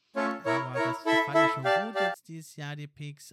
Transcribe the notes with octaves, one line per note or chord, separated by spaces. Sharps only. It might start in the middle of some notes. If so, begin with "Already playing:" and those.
A3 C#4 F4 A4 C#5
E4 A#4 C#5
E4 A#4 C#5
E4 A4 E5
E4 A4 E5
G4 D5 F5 A5
G4 D5 F5 A5